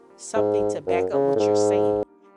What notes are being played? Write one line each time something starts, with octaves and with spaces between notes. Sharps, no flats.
G#2
F#2
C#3
A2
G#2